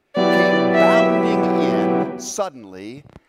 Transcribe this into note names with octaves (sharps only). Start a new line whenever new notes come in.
F#3 B3 E4 G4 D5
E5